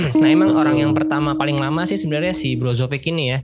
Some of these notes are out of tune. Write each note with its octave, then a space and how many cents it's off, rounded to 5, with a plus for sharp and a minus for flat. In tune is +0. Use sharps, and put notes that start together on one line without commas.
D#4 +5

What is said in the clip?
nah, emang Betul. orang yang pertama paling lama sih sebenarnya si Brozovic ini ya.